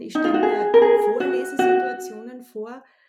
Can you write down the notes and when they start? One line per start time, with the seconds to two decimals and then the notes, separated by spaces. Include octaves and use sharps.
0.15 D#4
0.25 F4
0.34 F#4
0.43 G#4
0.74 A#4
0.82 G#4
1.20 F#4
1.59 F#4